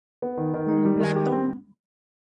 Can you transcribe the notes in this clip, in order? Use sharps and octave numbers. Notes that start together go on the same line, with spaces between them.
B3
D#3
D#3
D#4
G3
D#3
G4
C4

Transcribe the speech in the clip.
un plato,